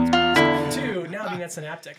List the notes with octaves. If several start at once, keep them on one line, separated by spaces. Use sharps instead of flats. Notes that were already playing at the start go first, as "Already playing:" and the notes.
Already playing: E2
F4
D3 E4